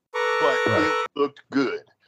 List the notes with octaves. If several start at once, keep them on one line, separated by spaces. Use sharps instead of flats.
A4 B4 A#5 C#6 D6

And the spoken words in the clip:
but Right. it looked good.